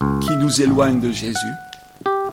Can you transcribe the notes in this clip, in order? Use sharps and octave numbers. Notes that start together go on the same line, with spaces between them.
C#2
E5
A1
F#5
G4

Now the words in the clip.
qui nous éloigne de Jésus,